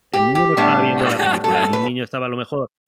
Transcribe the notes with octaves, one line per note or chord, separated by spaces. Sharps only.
G4
G4
A2 G3 B3 D4
A4
B4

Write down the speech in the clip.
El niño no estaba viendo la película, el niño estaba a lo mejor